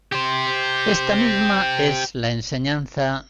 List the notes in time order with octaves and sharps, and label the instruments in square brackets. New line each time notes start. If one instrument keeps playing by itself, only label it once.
[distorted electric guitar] G4 C5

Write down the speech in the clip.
Esta misma es la enseñanza